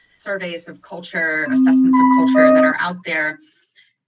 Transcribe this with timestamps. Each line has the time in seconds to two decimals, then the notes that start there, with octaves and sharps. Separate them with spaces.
1.46 C4
1.93 B5
2.35 D#5